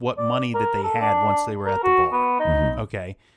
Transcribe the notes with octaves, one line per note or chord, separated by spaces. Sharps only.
D5
A#4
A4
D4
A#4
F#4
B3
D#4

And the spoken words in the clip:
what money that they had once they were at the bar. Okay.